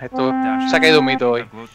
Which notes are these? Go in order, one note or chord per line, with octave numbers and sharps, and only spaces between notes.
C4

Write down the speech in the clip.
Esto se ha caído un mito hoy.